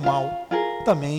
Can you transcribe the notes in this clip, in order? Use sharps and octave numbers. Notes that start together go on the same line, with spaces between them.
F4 F5
F4 G#4 A#4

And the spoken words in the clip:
mal, também